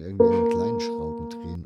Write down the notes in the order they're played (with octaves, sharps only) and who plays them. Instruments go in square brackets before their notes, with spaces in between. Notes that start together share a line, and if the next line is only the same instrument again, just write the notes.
[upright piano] A#3